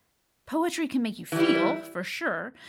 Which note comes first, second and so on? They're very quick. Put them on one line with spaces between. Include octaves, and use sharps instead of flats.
E3 G3 E4